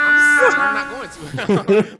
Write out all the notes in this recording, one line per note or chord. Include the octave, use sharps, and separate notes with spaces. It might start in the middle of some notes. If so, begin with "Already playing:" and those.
Already playing: D4
C#4
D4
C#4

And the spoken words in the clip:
I'm not. I'm not going to.